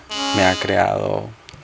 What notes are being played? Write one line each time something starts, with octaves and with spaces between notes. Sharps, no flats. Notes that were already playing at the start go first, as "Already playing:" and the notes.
G#3 C#4 F#7